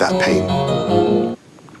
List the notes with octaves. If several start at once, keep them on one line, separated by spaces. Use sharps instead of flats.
C#3 F#3
F#2
C#3 F#3
A#1 D#5
G#2 F3
A#1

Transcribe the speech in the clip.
that pain?